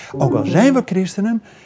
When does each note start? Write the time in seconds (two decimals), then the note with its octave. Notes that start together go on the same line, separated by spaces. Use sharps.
0.14 C#3
0.22 F4
0.31 D3
0.39 C#4
0.47 F3